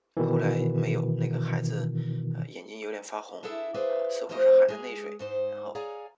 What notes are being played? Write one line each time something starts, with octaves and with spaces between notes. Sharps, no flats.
B2 D#3 E3
D4 E4 G#4 A4 E5
G#4 B4 C5 D5 E5 F5
F3 A3 C4 G4 C5 D#5
G#3 G#4
G#2 D#4 C5
G#4 C#5 D5 F5 G#5 A#5